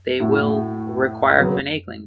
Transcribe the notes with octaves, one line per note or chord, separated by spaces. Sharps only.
A2 A3 F#4
C#3 F#3 B3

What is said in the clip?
They will require finagling.